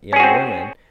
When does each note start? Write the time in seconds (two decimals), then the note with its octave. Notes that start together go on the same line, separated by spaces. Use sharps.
0.13 C#4
0.16 G#4
0.20 F#4
0.23 C4